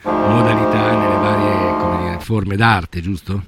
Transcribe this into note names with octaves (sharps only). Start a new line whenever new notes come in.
D2 G#2 F3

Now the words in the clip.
modalità, nelle varie dire, forme d'arte, giusto?